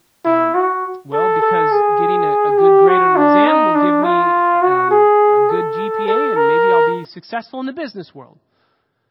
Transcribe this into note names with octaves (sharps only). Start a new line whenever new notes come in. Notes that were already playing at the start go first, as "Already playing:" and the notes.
E4
F#4
A4
A4
G#4
G4
F#4
D4
D#4
D4
F4
F#4
G#4
A4
A4
A#4